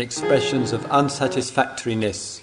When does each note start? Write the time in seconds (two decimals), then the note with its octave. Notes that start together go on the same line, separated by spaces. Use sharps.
0.16 D#3
0.22 F3 G#4
0.51 C#3
0.56 D#3
1.25 F#3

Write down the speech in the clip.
expressions of unsatisfactoriness,